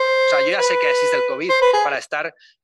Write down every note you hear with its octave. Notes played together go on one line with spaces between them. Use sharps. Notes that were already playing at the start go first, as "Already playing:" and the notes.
Already playing: C5
B4
C5
B4
G#4